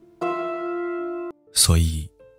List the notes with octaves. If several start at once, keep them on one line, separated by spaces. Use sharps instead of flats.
F4 E5 F5